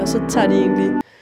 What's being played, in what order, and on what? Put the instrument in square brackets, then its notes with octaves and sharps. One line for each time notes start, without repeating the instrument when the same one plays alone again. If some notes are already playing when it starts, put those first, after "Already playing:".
Already playing: [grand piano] C2 C3 E3 A3 C#4
[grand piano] D#3 G3 B3 [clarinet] D4
[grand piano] B2